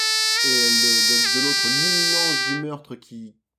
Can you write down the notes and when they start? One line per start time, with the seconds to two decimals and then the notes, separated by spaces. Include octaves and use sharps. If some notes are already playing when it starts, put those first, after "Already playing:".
Already playing: A4
0.38 A#4
1.26 G4